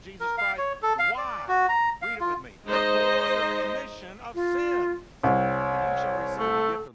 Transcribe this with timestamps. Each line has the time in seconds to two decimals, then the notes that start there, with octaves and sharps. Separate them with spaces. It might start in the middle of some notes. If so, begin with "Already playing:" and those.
0.20 A#4
0.38 F5
0.58 C#5
0.83 A4
0.99 F5
1.18 D5
1.48 F#4
1.69 A#5
2.02 F5
2.20 F4
2.66 G#3 D#4 C5 D#5
4.35 F4
5.23 C2 C#5
6.38 A3 A4